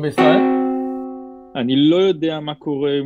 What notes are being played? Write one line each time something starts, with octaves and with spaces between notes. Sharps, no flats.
C4 F#4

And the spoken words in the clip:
בישראל? אני לא יודע מה קורה